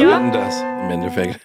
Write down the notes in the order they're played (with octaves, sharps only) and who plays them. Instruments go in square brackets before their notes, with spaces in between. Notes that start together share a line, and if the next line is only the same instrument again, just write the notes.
[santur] B3 [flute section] C5 A5